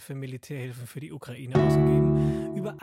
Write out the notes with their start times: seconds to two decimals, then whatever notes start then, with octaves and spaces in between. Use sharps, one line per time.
1.55 D2 E4 F#4